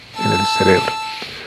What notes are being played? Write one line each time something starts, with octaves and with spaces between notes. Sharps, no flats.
A5 E6